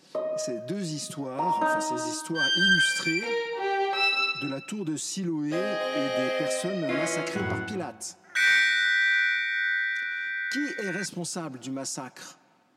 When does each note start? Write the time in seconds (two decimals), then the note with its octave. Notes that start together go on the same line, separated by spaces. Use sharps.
0.15 D#5
1.39 A#5
1.61 D#4
2.36 G6
2.84 D7
3.25 A#4
3.55 G4
3.95 E6
5.52 C4 G#4 D#5
5.81 C4
6.89 E3 C#4 F4
7.35 F#2 A2 F#5
8.35 F#6 G6 A#6 B6 C#7 D7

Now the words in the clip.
ces deux histoires, enfin ces histoires illustrées de la tour de Siloé et des personnes massacrées par Pilate. Qui est responsable du massacre